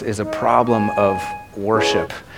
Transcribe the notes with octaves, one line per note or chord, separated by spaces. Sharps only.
D#4
G#5
E4 G#4 B4 C#5